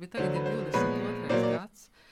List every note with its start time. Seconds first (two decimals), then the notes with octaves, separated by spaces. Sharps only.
0.17 D2 D3 F#3 C5
0.35 B4
0.46 C5
0.74 A#2 F3 G#3 B3 B4 C#5
1.29 A#2 F#3 A#3 C5 D5
1.43 D5